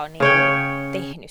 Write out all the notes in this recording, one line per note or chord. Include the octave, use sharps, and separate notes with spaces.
C#3 C#5 G5